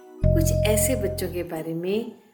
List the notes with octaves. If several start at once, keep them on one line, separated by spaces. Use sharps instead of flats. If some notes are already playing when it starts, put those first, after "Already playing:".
F1 D#5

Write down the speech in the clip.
कुछ ऐसे बच्चों के बारे में